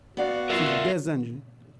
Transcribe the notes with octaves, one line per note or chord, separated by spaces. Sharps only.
B3 F#4 D5 F5
F4 A#4 D#5 E5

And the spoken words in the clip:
filho de 10 anos,